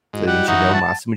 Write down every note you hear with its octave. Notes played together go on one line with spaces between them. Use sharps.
G#2 E4 F#4 D#5
G3 F#5
F#2 E3 D#4 F#4 F#5
A5